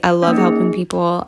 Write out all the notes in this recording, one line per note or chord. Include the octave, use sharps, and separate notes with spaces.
C#4
A#3
D#4
G#4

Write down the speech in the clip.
I love helping people.